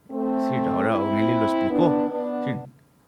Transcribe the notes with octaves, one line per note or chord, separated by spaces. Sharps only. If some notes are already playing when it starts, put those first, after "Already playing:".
A3 C4
C4 E4
B3 D4
B3 D4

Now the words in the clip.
sí, ahora Don Eli lo explicó, sí,